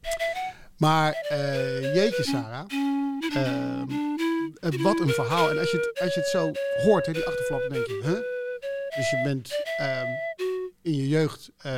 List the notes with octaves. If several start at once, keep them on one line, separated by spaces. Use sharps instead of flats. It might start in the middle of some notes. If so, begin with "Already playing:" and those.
E5
E5
F#5
E5
D5
B4
C#5
B4
C#4
C#4
E4
D4
C#4
D4
E4
F#4
E4
A#4
B4
A#4
C#5
C#5
B4
A#4
G4
B4
C#5
E5
D5
E5
F#4